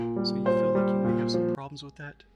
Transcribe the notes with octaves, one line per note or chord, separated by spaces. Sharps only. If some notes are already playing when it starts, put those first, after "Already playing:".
Already playing: A#2
G3
A#2 C5
G3
A#2
F3